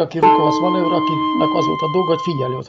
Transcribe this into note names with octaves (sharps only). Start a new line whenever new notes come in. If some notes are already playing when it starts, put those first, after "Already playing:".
D#4 A4 A5 C6